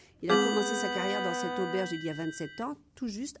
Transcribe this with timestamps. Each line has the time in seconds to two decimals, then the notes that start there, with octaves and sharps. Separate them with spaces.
0.30 G#3 B3 C4 G#4 D6 G6 B6 F#7